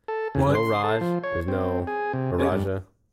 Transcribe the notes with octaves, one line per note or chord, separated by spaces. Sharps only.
A4
C#3
C6
A4
F3
C#5
C4
G#4
C3
C#4
G2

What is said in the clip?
There's Well, no Raj. There's no or Rajah.